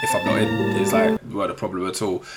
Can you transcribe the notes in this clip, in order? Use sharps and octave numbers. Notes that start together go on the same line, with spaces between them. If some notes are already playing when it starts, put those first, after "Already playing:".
Already playing: A5
C4
A2 A#5
A#3
G3 A5
G3
A3